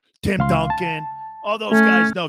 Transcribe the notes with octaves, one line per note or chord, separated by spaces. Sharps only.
C#2 F5 C6
A5
A3 C#4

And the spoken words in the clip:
Tim Duncan, all those guys know.